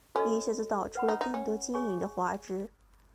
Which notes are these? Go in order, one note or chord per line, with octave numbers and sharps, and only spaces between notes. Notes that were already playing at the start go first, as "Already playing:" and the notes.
C#4 F#4 A4 D#5
B4 F#5 B5
D#4
D#4
C#4
G#4 C#5 G#5 C#6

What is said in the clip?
一下子导出了更多晶莹的花枝，